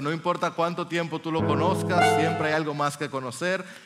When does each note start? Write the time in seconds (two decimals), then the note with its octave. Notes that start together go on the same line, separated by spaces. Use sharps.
1.39 G#2 E3
1.98 A4 F5 F#5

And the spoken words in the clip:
No importa cuánto tiempo tú lo conozcas, siempre hay algo más que conocer.